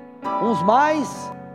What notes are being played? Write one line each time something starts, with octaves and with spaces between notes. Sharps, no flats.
G3 E4 B5 D6